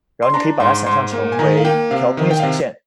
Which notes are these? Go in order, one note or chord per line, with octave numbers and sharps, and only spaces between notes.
C6
D4 A#5
G#2 C6
G#2 C6
A#3
G#5
D#3 A#5
F5
A#3 G5
C3 F5
D#3
G5
C3 F5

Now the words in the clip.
然后你可以把它想象成为一条工业产线，